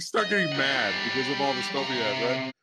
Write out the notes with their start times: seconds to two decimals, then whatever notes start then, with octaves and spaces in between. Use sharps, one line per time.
0.18 D#5
0.52 G3 F#5
1.77 C3 A#5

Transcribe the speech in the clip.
start getting mad because of all the stuff he has, right?